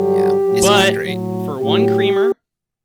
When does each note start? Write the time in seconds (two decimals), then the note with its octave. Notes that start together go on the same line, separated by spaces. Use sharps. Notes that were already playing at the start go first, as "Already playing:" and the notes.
Already playing: G2 D3 F#3 G4
0.45 A2 F#3
1.03 A2 F#3
1.61 A2 F#3 G4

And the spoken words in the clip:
yeah, it's not great. For one creamer